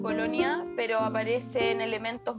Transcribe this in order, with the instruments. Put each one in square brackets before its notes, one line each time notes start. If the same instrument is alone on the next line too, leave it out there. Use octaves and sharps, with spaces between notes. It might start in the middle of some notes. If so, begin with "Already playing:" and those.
Already playing: [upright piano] D3 G3 A#3
D#4
D#4
F4
A#2 A3 C4
G4